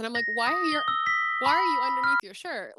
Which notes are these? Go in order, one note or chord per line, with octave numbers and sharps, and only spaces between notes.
A#6
D#6
G7
E6
B6
B5
F6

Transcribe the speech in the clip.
And I'm like, why are you, why are you underneath your shirt?